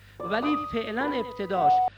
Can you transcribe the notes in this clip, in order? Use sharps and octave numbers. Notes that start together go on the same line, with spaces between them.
D5
D#6
B4
F#5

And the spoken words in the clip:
ولی فعلا ابتداش